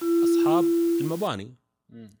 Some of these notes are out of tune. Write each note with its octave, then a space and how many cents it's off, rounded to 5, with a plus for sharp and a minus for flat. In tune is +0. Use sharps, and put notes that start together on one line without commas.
E4 +40